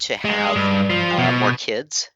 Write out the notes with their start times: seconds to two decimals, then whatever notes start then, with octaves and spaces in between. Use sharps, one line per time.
0.25 G#3
0.56 G2
0.90 F3
1.18 B2